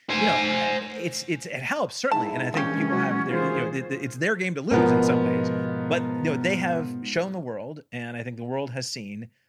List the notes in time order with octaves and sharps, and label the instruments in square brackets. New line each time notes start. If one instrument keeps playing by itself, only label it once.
[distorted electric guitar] C5 G#5
[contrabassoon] G#2 [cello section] E4 [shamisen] A5
[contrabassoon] A#1 [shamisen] C#3 G4 [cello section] E3 G#3 [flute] C#4
[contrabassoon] F#3
[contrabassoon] D#2 [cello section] E3 G#4 C5 [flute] F4
[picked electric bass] G#2 B2 [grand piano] F3 B3 A#4